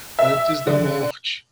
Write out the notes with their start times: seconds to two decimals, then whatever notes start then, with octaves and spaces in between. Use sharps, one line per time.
0.19 E5
0.67 D3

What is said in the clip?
antes da morte.